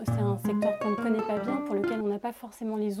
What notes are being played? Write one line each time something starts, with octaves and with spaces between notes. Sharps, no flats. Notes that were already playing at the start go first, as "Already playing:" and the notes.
A#2
G#3
D#5
C#5
A#3
A4
G3
D4
F4